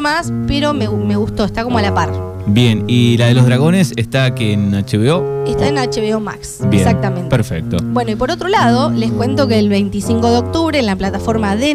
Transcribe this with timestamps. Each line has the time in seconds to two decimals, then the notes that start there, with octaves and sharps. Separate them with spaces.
0.20 A#2
0.69 G#2
1.68 F#2
2.66 G#2
3.15 A#2
4.14 C3
5.12 C#3
6.59 C3
7.58 A#2
8.55 A#2
9.05 G#2
10.02 F#2
11.02 F2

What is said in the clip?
más, pero me, me gustó, está como a la par. Bien, y la de los dragones está aquí en HBO. Está Oh, en HBO Max, bien, exactamente. Perfecto. Bueno, y por otro lado, les cuento que el 25 de octubre en la plataforma de